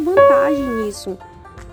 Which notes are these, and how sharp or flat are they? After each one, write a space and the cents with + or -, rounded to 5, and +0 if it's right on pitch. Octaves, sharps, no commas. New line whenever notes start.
C#5 +10